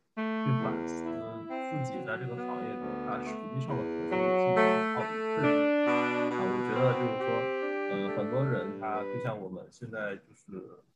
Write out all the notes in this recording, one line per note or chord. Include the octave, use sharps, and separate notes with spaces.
A3
E2
E4
C4
F#3
B3
D2
A3
E2
F#3
A3
A3
D4
B2
B2
C4
G4
D4
A3
G2
B4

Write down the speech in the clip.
去反思自己在这个行业中，它实际上的核心技能到底是什么。啊，我觉得就是说，呃，很多人他就像我们现在就是。